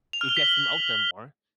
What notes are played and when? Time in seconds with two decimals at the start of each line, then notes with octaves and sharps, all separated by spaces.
0.13 F7
0.21 F6
0.29 G7
0.37 B6
0.44 F#7